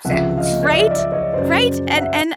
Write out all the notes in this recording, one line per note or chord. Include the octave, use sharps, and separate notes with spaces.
C#2 C3 F3 E5 F#5
D#5 F5
D5 E5
D5 E5
C#5 D#5
F#2 C#3 F#3 C5 D5
E5 F#5